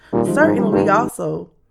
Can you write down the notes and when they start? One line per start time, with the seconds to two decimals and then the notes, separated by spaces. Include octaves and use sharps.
0.13 A#2 D#3 G3
0.28 F3 G#3
0.42 G#2 D#3 G3
0.57 D#3 G3
0.72 G2 D#3 G3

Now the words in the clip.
certainly we also